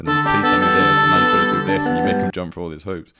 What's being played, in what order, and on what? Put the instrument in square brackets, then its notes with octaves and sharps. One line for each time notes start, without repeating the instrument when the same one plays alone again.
[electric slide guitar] D3 [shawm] A4
[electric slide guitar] D4 [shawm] G4
[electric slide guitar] B3 [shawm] A4
[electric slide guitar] G3 [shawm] A4
[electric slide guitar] D3
D4
B3
G3
D3
D4
B3
G3